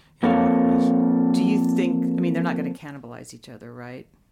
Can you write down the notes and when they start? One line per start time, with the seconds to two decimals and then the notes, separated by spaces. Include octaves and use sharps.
0.23 F3 A#3 C4 A4 C#5 F5